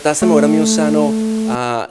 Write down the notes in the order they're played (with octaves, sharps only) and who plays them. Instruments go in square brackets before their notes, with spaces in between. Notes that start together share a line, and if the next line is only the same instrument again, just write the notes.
[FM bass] A3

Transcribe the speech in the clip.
tässä voidaan myös sanoa äh,